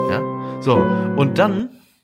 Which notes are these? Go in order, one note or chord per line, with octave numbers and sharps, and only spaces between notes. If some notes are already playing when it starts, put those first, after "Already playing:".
Already playing: C3 G3 C5
A2 F#3 B4